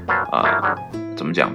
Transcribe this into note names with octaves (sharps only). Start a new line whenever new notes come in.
A#2 F#3 B4 C5 F5 A5
G#5
F#3 A3 A#3 E4 F4
G#2 D3 F#3 G3
G#5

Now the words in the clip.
啊，怎么讲？